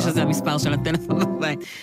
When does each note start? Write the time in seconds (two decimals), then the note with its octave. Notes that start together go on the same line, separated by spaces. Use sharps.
0.14 B2 G3 C4 C#4 E4
0.38 C4
0.61 B1 F4
1.08 B2 G3 C4 E4 F4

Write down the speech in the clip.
שזה המספר של הטלפון בבית,